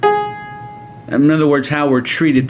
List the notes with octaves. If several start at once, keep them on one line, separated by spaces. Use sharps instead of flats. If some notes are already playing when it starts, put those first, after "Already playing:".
G#4